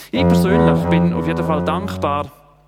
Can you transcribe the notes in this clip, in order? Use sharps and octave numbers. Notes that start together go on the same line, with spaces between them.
F2
E2
F2
E2
F2
F#2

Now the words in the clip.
Ich persönlich bin auf jeden Fall dankbar,